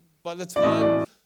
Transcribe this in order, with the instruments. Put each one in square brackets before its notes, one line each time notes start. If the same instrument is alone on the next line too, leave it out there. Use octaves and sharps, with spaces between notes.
[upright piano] D5
[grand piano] A2 E3 A3 C#4 [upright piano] D#5
[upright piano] D5